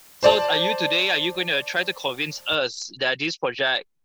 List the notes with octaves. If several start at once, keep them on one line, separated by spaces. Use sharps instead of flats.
C5 D5 A5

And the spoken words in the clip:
So are you today? Are you going to try to convince us that this project